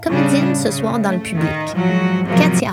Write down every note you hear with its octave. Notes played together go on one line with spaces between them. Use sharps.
C#3 G3 D4
C#3
A3
D#3
F3 F#3 F#4
C3 F3 F#3 A#3